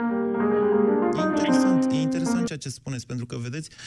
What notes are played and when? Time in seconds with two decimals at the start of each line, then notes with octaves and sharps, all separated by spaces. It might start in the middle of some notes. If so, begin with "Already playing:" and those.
Already playing: A#3
0.10 G3
0.34 A#3
0.40 G#3
0.51 G#3
0.61 G3
0.72 A#3
0.87 D4
1.02 F4
1.18 D#4
1.33 D4
1.48 C4
2.26 A#3